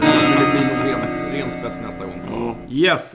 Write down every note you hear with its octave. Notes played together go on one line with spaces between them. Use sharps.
F2 D3 D#4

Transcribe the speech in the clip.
Men, men det blir nog ren, ren spets nästa gång. Ja. Yes,